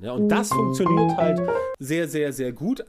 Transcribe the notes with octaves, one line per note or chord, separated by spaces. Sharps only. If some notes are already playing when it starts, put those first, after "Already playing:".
G#3
C3 C6
E3 C6
G#5
G5
F3 E5
C#5
A#4
C5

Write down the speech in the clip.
Ja, und das funktioniert halt sehr, sehr, sehr gut.